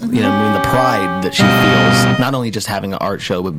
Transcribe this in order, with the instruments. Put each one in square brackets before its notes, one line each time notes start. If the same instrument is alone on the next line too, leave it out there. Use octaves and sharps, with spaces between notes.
[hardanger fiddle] C#4 [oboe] G4
[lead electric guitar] B2 G3 [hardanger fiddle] D#5 [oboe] F5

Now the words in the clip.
You know, mm-hmm. I mean, the pride that she feels, not only just having an art show, but